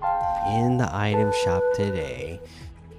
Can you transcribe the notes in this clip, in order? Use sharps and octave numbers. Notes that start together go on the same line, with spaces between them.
F5 G5 A5 C6
A4 B4 A5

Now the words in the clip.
In the item shop today,